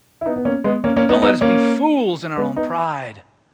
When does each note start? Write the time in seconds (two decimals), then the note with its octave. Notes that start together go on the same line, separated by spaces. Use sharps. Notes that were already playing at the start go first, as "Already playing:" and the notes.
0.21 E4
0.26 B3 D#4
0.36 B3
0.45 A#3 C#4
0.64 G#3 B3
0.84 A#3 C#4
0.96 A#3 C#4
1.09 B3 D#4
1.22 B3 D#4
1.41 A#3 C#4
2.37 G#3 B3
2.56 B3 D#4